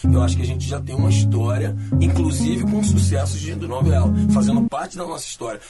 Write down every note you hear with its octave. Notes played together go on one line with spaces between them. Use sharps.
F2 C#3 C4
G#2 C#4
F2 C#3 C4
C#4
C4
A#3
G#3
F#2 C#3 F#3
F2 C#3 F3
G#3
G#3
A#3